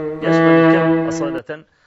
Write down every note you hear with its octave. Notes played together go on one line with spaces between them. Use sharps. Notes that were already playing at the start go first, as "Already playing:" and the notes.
Already playing: D#3
E3